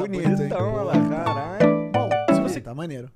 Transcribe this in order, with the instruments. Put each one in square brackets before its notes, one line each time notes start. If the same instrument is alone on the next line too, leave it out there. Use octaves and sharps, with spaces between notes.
[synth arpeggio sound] D3 G3
A2
E3 A3 D4
A2 A5 C#6
E3 A3 D4 B4 D5
A2 D5 F#5
D5 F#5
E3 G3 C#4 E4 C#5 E5